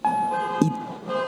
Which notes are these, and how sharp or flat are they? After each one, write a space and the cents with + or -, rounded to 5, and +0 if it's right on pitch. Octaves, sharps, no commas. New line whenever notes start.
G#5 +40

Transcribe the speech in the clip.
Y